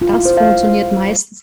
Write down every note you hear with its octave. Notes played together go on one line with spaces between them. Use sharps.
F4
E4
C5
F5